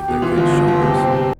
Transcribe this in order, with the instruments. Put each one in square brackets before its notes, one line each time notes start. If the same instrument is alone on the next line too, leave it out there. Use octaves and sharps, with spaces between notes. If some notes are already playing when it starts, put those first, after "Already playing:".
Already playing: [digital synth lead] G4
[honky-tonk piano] B2
[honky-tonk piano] E3 [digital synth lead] F4
[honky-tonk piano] G1
G1
G1
[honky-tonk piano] C3 [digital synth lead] G4
[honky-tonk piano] C4
[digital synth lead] G4
[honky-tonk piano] C3